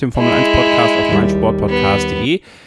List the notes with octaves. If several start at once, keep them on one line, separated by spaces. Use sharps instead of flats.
G#3 E4
D#2 G3
B3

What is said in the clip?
dem Formel 1 Podcast auf meinsportpodcast.de